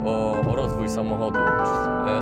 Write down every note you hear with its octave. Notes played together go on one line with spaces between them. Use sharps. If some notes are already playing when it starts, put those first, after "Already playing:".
Already playing: D3 A3
C4
D3 C5
A3
D3
C4
B2 B4
A4
F#3 G4
B2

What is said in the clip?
o, o rozwój samochodu? E,